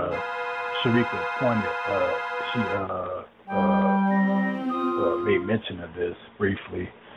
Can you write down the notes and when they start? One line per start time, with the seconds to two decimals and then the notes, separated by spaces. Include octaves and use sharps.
0.11 B4 F5 G#5 A5 C6 D#6
3.47 G3 G5
4.11 C4 A#6
4.70 F4 D#6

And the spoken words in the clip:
uh, Sharika pointed, uh, she uh, uh, uh, made mention of this briefly,